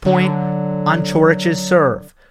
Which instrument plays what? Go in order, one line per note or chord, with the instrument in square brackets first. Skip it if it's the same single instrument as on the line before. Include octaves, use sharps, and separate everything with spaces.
[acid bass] D3 [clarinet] F#3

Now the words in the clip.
point on Coric's serve.